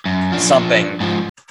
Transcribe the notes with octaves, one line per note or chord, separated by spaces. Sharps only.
F#2
F3 D4
G#2 F3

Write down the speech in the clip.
is something